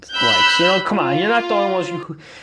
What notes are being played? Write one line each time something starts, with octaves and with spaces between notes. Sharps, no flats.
B5 E6 F#6 G6
F4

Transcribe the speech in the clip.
likes. You know, come on, you're not the only ones you.